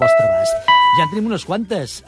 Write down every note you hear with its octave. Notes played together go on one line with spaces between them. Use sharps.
E5
B5